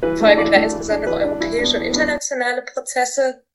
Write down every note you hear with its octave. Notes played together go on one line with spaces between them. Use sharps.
E3 B4
A3 D4
E3 D5
A3 D4
E3
D4
E3 B4
D4
E3 E4
B3 D4
E3
B3 D4